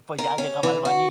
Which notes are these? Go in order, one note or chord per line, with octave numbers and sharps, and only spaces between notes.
A#4
C#4
E3
F#4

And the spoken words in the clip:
pues ya llegaba al baño y